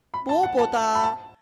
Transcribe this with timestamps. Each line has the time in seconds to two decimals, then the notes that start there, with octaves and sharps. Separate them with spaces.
0.14 B5
0.29 A5
0.43 F#5
0.59 A5
0.95 B5
1.04 A5